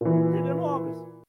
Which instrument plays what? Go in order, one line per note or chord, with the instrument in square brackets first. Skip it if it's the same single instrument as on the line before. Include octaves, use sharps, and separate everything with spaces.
[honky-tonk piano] A#2 E3